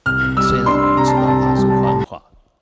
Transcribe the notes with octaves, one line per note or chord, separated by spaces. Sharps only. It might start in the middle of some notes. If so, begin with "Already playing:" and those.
C2 F6
G3 E6
D4 C6
C3 A#5
A5
G5
C2 A5
A5
G3 G5
A5
A#5
A2 A5